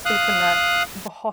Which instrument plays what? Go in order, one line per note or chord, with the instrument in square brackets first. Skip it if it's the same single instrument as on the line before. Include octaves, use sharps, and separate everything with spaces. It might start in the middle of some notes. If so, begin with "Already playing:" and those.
[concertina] F5 D#6 F#6